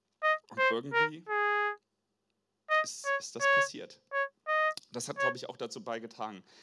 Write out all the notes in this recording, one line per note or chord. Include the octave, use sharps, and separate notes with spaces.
D#5
C5
A#4
G#4
D#5
C#5
C#5
C#5
D#5
C#5